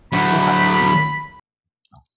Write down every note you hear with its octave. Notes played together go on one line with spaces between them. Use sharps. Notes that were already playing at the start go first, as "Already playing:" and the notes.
D2 F#3 B5